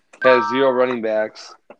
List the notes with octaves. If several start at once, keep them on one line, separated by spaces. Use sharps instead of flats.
A#5 D6 E6 G6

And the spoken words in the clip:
has zero running backs.